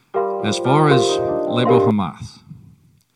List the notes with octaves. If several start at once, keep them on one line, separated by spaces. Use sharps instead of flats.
G3 G4 A#4 F5 C6
F3
G3
G3
F3 G4 A#4 F5 C6
D#4
D4
C4
C4 G4 A#4 F5 C6